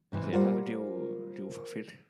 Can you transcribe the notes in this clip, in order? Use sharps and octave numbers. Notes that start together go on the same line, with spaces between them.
G#2 C3 E3
G3 F4 A#4 C5 F#5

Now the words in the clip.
Altså, jeg Ja, har, men det er jo, det er jo for fedt.